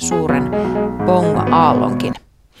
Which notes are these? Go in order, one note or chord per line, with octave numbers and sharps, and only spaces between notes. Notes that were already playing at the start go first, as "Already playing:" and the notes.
Already playing: E2
G#4
B1 B3
G#3
B1
G#3
G#2
G#3
G#1
B3
B2